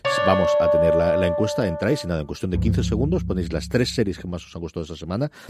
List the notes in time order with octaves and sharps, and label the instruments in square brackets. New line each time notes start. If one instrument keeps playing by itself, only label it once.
[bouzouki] D4 C#5
[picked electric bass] C#2 G2 F3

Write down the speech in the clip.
vamos a tener la, la encuesta, entráis y nada, en cuestión de 15 segundos ponéis las tres series que más os han gustado esta semana,